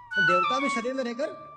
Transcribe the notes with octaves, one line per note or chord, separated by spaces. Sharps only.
F#6
E6
D6
C#6